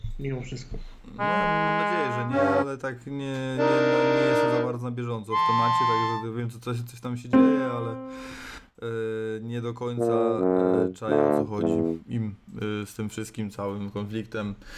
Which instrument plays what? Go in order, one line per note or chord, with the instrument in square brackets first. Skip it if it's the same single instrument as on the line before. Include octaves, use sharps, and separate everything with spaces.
[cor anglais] G#3
[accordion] G2 C#4
[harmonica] D4 D#4 A#4
A5 C6
[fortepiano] C4
[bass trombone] A#2
F#2
D2
E2